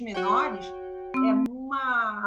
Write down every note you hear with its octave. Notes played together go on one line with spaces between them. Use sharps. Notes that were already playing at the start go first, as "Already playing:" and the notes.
F#4 C#5 G5
C4 E6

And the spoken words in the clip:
menores, é uma